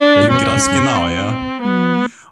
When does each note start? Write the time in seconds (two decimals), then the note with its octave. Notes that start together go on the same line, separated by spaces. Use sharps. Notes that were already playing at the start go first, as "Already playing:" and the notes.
Already playing: D4
0.30 C#4
0.96 C4
1.62 B3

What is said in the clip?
Der nur Ganz genau, ja. Hm.